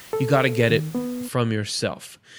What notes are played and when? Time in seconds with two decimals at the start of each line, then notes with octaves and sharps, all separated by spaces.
0.13 A4
0.70 D#3
0.95 B3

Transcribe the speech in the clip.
You got to get it from yourself.